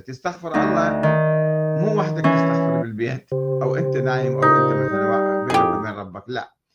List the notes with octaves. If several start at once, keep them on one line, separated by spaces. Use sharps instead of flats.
D2 D#4
D#3
E3 C#4
C#3 G4 C5
A#2 D#4
G3
F2 E4 G4 G#4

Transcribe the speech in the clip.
تستغفر الله مو وحدك تستغفر بالبيت أو أنت نايم أو أنت مثلا بينك وبين ربك لا.